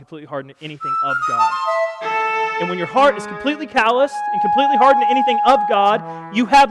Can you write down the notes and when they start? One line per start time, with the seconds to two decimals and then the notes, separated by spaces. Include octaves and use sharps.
0.82 E6
1.09 F6
1.21 D#6
1.39 A5
1.51 C6
1.67 E5
2.02 A4
2.97 G#3
3.98 G#5
5.90 E3